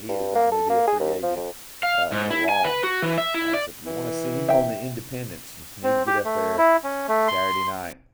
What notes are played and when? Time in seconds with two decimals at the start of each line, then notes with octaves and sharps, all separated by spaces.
0.09 G2
0.35 A#3
0.52 A4
0.70 A#3
0.87 G#4
1.00 D#2
1.23 F3
1.36 F2
1.83 F5
2.12 G#2
2.30 E4
2.49 G#5
2.64 B4
2.84 F#4
3.02 E3
3.18 E5
3.34 E4
3.53 D5
3.87 E3
4.48 E5 G5
5.83 C4
6.07 G4
6.25 A3
6.58 E4
6.84 C#4
7.08 A3
7.28 C6